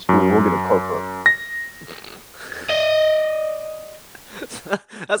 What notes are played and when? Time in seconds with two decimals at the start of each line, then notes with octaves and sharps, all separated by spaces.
0.09 F#2
1.26 A#6
2.70 D5 D#5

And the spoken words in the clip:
spoon? We'll get a close up. that